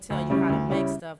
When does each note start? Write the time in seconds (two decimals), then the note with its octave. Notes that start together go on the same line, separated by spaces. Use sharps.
0.10 D2
0.30 C#3 G3 C#4 E4
0.50 D2
0.70 C#3 G3 C#4 E4